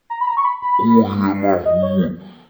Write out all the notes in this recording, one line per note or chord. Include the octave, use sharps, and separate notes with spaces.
A#5
B5
A#5
C#6
B5
B5
D#5
C#5